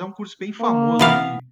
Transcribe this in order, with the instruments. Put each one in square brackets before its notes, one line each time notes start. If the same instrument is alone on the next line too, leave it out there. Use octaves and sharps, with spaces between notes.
[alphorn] A#3
[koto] E3 B3 F5